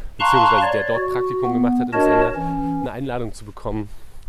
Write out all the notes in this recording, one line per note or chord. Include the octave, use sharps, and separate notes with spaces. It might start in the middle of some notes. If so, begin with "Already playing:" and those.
F5 A5 A#5 C6 C#6 F#6
C#5 D5
F#4
B3
D4 F#4 A#4 C#5 D#5 A5
E3 C#4